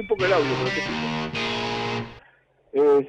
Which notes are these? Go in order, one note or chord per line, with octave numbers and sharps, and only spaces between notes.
C3 D#3
G3
D#2
A#2 G#4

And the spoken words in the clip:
un poco el audio, pero te escucho. Eh,